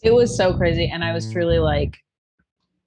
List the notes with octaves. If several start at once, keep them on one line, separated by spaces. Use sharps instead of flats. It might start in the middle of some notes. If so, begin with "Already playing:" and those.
A1 G2 B2 G3
F#1 C2
A2
D2 G2 B2 E3